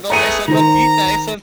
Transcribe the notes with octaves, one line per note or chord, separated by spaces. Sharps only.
A3 B3 G#4 A#5 C#7 D#7
D#3 C5 A#5